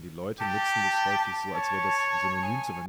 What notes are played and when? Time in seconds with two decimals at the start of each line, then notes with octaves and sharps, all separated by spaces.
0.40 G4 A5
1.54 C#5 A5
2.43 G#5